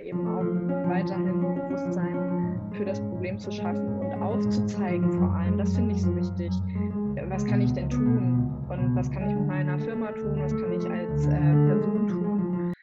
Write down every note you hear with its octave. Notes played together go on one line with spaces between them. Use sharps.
F3
A3
F3
F3
C#4
F3
F3
F3
F3
C#4
C#4
C#4
F3
F3
C#4
F3
G#2
G#2
G#3
C#4
G#2
G#2
G#2
G#3
G#3
C#4
G#2
C#4
G#3
G#3
G#2
G#2
G#3
F3
F3
F#2
F#2
G#3
F#2
G#3
F#2
F3
F#2
F#2
F#2
F#2
G#3
G#3
C#2
C#2
G#3
B2
C#2
C#2
B3
B2
B2
C#2
C#2
C#2
B2
C#2
C#2
G#3
D3
D3
A3
A3
A3
A3
D2
A3
A3
F3
A3
A3
D2
D3
D3
A3
G#3
G#3
G#3
F3
G#3
F3
F3